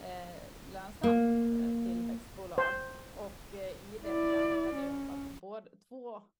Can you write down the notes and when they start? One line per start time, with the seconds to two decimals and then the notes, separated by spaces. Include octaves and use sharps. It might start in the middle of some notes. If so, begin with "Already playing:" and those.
1.03 A#3
2.58 C5
4.03 E4 D5
4.74 C#4